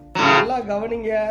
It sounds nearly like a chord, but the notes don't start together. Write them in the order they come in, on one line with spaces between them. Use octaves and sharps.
F#3 A2 C#3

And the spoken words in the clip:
நல்லா கவனிங்க